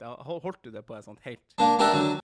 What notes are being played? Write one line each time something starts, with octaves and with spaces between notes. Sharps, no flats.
A#3 D4
D4 G4 A#4 D5 E5 F#5
D3 F#3